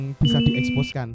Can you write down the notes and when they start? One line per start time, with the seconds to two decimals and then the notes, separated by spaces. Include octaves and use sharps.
0.24 A#3 F#7
0.40 E7
0.54 B3 D7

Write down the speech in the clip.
bisa dieksposkan